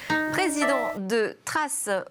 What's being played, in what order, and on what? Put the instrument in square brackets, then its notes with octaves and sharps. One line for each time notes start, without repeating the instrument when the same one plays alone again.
[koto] D#4
[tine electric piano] D5 E5 A5